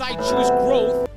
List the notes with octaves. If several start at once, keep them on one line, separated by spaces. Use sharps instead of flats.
E3
A2
B2
C3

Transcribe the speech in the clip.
I choose growth